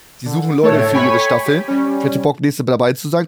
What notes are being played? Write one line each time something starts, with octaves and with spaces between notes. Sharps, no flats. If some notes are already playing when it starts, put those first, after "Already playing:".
D3
A3 A4 C#5
C#5 G5 G#5 B5 C#6 B6
G4
G3 C#4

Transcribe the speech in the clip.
Die suchen Leute Ja, für ja. ihre Staffeln. Ich hätte Bock, nächste dabei zu sein.